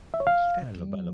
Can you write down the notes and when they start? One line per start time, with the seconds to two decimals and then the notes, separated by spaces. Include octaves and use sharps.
0.14 E5
0.20 C#5
0.27 F5